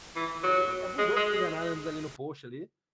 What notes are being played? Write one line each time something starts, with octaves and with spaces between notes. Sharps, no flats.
E3
F#3
G#3
G#3